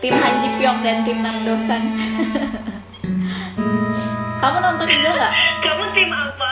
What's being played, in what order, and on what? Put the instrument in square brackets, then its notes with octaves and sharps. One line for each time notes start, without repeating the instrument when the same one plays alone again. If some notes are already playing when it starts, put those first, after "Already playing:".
[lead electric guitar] A3 [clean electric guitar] B4 C#5 G#5
[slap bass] F#3
[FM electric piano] A#2 G#3 A3 [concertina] E4 D#5